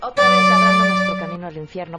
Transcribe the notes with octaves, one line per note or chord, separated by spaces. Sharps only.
F#3 D5